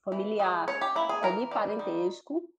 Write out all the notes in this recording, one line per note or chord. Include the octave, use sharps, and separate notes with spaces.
E3
G#3
C#4 C#5
G4
A#3 E4
G#4
E3 A#4
G3
D#3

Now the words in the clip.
familiar, é de parentesco